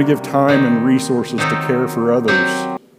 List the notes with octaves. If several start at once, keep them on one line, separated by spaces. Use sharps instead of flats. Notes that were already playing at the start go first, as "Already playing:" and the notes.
Already playing: C3 G3 A#3 F#4
D#3 G3 C4
D#3 F#3 C4 D#4 A4
F#3 C4 G4